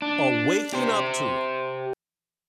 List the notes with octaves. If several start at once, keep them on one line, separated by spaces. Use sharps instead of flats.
D4
G4 C5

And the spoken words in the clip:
are waking up to it